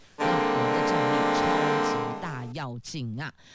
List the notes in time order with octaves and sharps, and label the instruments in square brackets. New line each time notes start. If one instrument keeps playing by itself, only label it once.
[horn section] D3 G3 G#3 A#3 C4